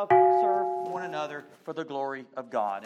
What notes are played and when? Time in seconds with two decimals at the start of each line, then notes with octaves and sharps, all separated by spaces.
0.10 F#4 F5 G#5